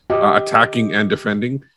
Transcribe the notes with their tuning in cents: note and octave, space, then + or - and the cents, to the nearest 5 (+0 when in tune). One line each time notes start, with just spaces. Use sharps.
G4 +0 D#5 +15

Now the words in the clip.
uh, attacking and defending.